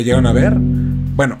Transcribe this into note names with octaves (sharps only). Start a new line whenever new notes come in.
G#1 F#2 C#3 F#3 B3